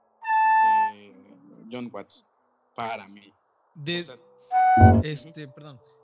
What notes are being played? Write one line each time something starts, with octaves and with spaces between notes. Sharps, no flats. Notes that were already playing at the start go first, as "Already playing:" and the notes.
A5
F#5
F#1 A2